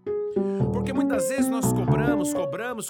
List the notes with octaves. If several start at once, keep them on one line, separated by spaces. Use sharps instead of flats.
G#4
G3
D#1
C#4
C5
C4
B1
D2
D4
C#5